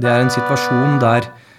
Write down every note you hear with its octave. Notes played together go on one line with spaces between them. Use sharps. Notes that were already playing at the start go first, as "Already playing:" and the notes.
B3 B4 D5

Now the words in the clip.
Det er en situasjon der,